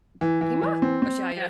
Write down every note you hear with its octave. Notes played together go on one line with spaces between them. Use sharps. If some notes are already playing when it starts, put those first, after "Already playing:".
E3
E3
E3
C4
C4